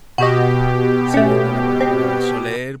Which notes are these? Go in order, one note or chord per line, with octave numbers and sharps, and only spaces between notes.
B2 F#4 G4 D#5
A3 C#4
C4